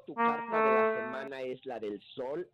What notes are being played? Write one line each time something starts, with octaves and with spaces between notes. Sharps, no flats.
A#3
A3